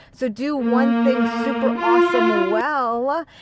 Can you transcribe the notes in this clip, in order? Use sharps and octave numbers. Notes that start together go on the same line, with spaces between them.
A#3
F4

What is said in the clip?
So do one thing super awesome well